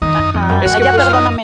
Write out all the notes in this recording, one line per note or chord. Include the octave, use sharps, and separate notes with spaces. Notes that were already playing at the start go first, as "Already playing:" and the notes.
D#3 D#4
F#2
F2
F#2
F#2 F#4
F#4
F4
D#4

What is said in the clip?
Ajá, es que ya fue perdóname,